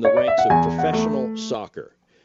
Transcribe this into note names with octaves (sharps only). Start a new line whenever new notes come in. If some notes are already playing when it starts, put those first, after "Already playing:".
C#5
D5
E5
F#5
E2 G#5
F#5
A3